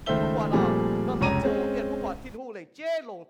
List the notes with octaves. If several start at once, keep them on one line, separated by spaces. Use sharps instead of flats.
C#2 D#3 A3 C5 E5 G7
A#2 F3 G3 A3 C4 G#4
F1 C#2 C#5 A#5 D#7
G#3 C4 C#4